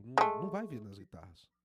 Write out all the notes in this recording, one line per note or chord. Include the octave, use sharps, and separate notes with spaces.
G#3 A3